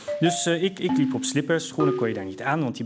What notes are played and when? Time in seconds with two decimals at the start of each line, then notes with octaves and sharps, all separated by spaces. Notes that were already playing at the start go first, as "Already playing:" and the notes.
0.08 D5
0.26 F5
0.89 C4
1.80 F#4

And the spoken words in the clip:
Dus uh, ik, ik liep op slippers, schoenen kon je daar niet aan, want die